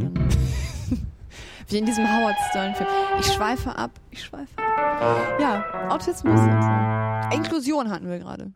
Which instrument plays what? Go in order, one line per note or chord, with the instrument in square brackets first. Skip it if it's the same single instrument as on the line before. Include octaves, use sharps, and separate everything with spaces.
[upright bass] C2
[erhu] G#5
F#5
G4
[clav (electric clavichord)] A4
D4
A#2
C5
B4
E5
F#3
[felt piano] A2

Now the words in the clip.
dann. Wie in diesem Howard Stern-Film. Ich schweife ab, ich schweife ab. Ja, Autismus und so. Inklusion hatten wir gerade.